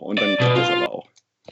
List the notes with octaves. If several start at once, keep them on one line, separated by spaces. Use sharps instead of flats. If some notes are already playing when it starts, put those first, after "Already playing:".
D5
B2
F4